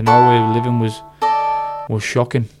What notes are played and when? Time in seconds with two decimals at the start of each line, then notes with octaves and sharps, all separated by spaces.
0.06 E4 A4 F#5 C#6
1.22 A4 D5 D#5